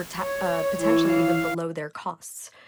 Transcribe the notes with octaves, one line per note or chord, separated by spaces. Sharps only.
C#5
E3 C#5
F5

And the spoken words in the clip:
uh, potentially even below their costs.